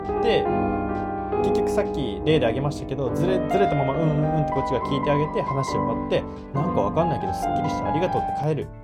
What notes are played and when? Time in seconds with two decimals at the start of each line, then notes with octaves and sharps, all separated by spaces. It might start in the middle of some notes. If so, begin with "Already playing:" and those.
Already playing: G2 D#3 G3 B3 G4
0.09 G#4
0.17 G4
0.45 G2 D#3 G3 B3 F4
0.89 G4
1.32 G2 D#3 G3 B3 G#4
2.20 G2 D#3 G3 B3
3.06 D3 G3 B3 D4
3.28 D#5
3.51 F5
3.72 D#5
3.94 D3 G3 B3 D4 D#5
4.23 G5
4.52 B5
4.81 D3 G3 B3 D4 C6
5.03 B5
5.25 B5
5.47 C6
5.67 D3 G3 B3 D4 B5
6.55 G2 D3 F3 B3 C6
6.99 G#5
7.20 G5
7.42 G2 D3 F3 B3 F5
7.64 B5
7.85 G#5
8.08 G5